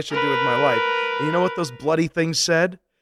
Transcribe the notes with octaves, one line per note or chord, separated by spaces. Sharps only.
A#4 B4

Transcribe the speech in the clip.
should do with my life. And you know what those bloody things said?